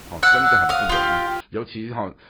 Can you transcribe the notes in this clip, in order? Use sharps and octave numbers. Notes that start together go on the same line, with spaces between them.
F#5 E6 F#6
F5 D#6
F4 G4